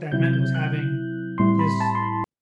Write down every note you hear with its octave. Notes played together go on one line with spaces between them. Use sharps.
C3 F#3 C4 E4 G6
G6
F#6
A2 G3 C4 E4 C6
B5
A5
C6
B5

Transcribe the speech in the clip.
that meant was having this